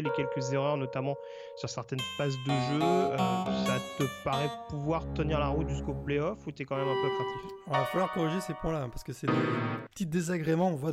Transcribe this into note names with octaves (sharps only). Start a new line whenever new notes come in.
A#4 B4 C#5
C5
B2
C#3
F#3
C2
C#5
D5
A#3
C#2 C#3
G4 B5
D5 D#5 F#5 A#5 C#6
A2 C3 D#3 B3 D#6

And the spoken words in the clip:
les quelques erreurs, notamment sur certaines phases de jeu. Ça te paraît pouvoir tenir la route jusqu'au playoff ou t'es quand même un peu craintif? Il va falloir corriger ces points-là hein, parce que c'est des petits désagréments on voit